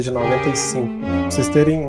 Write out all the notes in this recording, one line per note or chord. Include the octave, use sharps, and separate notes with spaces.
C#3 G4 G#4 A#4
A3
F2 C#4
D4